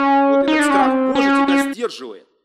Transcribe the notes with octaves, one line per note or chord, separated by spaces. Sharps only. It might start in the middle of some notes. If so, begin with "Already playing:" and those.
Already playing: C#4
D#4
D4
C#4
C4
C#4
C#4